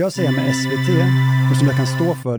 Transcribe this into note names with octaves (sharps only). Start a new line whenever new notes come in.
C3 B5 A6